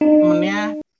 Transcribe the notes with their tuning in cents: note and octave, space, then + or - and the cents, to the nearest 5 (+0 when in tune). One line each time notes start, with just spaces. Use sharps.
D#4 -40